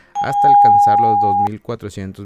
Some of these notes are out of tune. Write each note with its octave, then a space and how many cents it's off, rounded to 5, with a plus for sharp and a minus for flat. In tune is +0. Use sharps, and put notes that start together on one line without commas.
G#5 -30